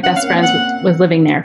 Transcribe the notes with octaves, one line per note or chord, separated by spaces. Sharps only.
C#4 F#5
C4 F5
A#3
F#5
C4
F#5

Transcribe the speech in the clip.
best friends was, was living there